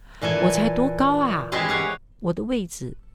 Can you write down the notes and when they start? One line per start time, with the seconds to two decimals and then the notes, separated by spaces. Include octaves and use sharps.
0.22 A#2 E3 A4 G#5
1.52 E3 G#3 C4 E4 G4 G#4
1.69 C#5 F5 F#5